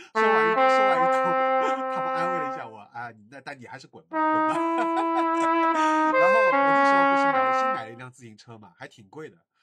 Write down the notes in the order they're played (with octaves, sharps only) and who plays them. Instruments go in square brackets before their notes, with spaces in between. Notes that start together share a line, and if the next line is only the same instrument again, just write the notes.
[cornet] A3
C4
C4
C4
D#4
E4
D#4
C5
C#4
C4